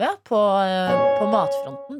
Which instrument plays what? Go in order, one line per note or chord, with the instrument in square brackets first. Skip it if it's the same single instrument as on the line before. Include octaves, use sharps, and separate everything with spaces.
[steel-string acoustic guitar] C#4 C#5